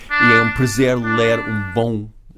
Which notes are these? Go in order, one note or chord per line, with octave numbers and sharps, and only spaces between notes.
D4
D4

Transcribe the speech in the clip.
e é um prazer ler um bom